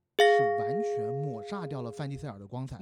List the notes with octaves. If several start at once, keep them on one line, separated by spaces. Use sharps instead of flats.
G#4 F5 A#6